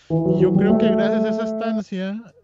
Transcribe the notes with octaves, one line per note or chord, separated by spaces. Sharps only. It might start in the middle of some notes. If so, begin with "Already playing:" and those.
E3
F#3
F#3
G3
A3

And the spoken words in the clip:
Y yo creo que gracias a esa estancia